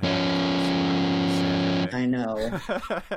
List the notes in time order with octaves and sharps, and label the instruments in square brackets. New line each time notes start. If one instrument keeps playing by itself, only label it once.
[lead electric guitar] F3 C#4